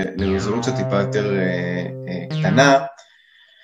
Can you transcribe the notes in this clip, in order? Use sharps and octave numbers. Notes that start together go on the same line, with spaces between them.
F2
A#2
C3
D#3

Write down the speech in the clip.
לרזולוציה טיפה יותר אה, אה, קטנה,